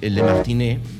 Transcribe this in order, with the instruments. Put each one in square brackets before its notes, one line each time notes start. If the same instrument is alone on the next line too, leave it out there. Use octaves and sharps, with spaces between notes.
[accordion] F#2 D#3 F#3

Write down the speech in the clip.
el de Martínez,